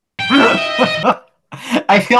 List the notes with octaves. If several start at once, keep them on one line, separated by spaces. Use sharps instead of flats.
G5
E5
D#5
D#5